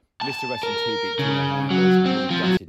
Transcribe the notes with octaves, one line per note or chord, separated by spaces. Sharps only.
A5
A#4
C#3
F#3
C4
F3
F#3